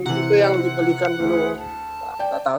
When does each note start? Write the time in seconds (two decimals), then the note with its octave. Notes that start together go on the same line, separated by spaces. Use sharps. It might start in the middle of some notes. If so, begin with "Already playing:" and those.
0.05 C3 E3 C5 F#5
1.20 D2 E4 G#4 C5
1.56 A5
2.19 D5 G5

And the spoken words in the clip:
itu yang dibelikan dulu. Tak, tahu